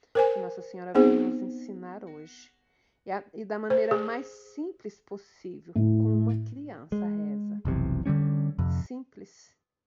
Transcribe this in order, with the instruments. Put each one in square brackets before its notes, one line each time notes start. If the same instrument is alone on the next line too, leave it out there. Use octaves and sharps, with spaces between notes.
[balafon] A#4 C5 G#5
B3 C4 D#4 G#4 C5
C5
G#4
[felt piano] A2
[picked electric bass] G#3
F1 B1 C3 E3
D3 F3 G3 C#4
F2 C3